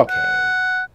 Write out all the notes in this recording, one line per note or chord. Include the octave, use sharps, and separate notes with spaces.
F#5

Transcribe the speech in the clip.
Okay.